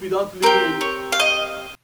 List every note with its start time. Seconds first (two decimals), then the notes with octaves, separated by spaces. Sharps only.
0.43 C4 G4 A#4
0.81 C#5
1.12 F5
1.20 D#5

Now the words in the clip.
without leaving